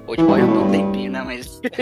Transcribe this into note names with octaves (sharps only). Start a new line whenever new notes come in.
E3
G2
B2
A2
G2